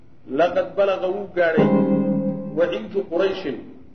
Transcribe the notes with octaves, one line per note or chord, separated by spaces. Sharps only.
D#3 G3 G#3 C#4 C5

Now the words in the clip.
laqad balaga wuu gaadhay waciidu qurayshin